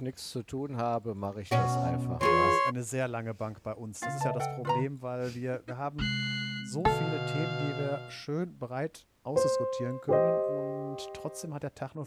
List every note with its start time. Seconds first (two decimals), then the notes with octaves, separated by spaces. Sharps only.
1.51 B2 C#4 F#4
2.21 E3 F4 G#4 C#5 C6
4.02 C#3 F4 F5 A6
4.21 B4 D#5 E5 A5
4.40 A4 F#5 G5
4.65 D3 F4 B4 A#5
5.98 C3 G#3 F#6 C7
6.85 B2 D3 A4 F5
9.36 C5
10.09 G4 C5 D#5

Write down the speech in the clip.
nichts zu tun habe, mache ich das einfach mal. Das ist eine sehr lange Bank bei uns. Das ist ja das Problem, weil wir, wir haben so viele Themen, die wir schön breit ausdiskutieren können und trotzdem hat der Tag nur